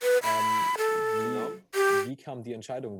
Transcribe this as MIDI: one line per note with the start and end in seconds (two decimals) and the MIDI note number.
0.03 0.18 71
0.23 0.76 83
0.78 1.52 69
1.75 1.97 67